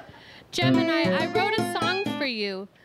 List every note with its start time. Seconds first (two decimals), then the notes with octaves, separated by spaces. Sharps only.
0.62 C3
0.74 E4
1.04 F#3
1.20 F4
1.35 A4
1.58 F4
1.82 G#5
2.06 D4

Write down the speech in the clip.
Gemini, I wrote a song for you.